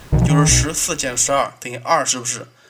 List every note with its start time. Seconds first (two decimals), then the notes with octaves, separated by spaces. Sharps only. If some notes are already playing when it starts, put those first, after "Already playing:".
0.12 B1 D#3
0.16 B2
0.21 F3
0.30 D#3
0.48 B1 B2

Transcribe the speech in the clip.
就是十四减十二等于二，是不是？